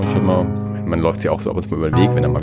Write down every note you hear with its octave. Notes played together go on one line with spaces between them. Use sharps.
G#2 C3
B2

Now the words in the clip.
uns halt mal, man läuft sich auch so ab und zu mal über den Weg, wenn da mal